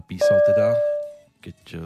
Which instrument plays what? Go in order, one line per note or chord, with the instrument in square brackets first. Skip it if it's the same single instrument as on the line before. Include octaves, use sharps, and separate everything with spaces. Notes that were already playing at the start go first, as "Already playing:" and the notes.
[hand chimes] D5